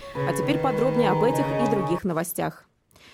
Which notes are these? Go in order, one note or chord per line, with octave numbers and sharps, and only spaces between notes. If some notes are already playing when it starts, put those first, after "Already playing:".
Already playing: C#5
C#3 B4
D#3
B4
B4
A#4
G#4
C#3 D#5
C#5
D#4
C#4
C#4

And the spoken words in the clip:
А теперь подробнее об этих и других новостях.